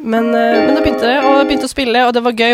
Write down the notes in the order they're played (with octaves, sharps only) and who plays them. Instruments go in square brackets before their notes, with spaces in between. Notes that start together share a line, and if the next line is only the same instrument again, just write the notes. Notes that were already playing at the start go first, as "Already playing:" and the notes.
[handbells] C4 [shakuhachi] D#5
[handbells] D#4 G#4 C5 G5
C4
D#4 G#4 C5 G5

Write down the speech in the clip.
Men, eh, men da begynte det, og jeg begynte å spille, og det var gøy.